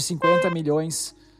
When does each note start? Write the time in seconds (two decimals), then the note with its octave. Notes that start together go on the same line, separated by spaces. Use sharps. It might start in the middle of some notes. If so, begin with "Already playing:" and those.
0.22 C5